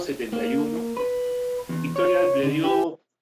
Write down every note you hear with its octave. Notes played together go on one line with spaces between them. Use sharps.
A#3
B4
E2
C#5
D3
G4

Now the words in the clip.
71, Victoria le dio